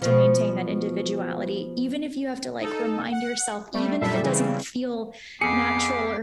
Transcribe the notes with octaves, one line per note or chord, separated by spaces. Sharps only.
B2 F3
D#4 A4
F#5
G3 A3
F#2 A#2 G3 A4 E5
C#3 E3 G3 C4
F2 B3 G#4 D6 C7 C#7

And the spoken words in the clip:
to maintain that individuality, even if you have to like remind yourself, even if it doesn't feel natural or